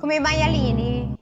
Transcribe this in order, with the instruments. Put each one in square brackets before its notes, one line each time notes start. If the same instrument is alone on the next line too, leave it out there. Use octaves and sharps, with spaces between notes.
[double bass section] C#2 B2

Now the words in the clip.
Come i maialini?